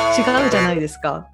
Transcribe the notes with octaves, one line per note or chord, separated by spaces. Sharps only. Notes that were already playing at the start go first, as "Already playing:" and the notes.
Already playing: A2
B2
B2